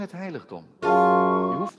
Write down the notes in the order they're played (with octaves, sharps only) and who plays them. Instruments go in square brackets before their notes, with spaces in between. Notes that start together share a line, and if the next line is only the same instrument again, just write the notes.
[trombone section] F#2 F#3 [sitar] F4 [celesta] G#4 A5 F6 [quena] C#6